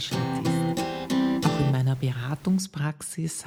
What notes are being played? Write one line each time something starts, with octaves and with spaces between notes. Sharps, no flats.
E2 C3 E3 C4
E2 C3 E3 C4
E2 E3 G3 C4
E2 E3 G3 C4
E3 A3 D4 G4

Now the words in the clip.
Schritt ist. Auch in meiner Beratungspraxis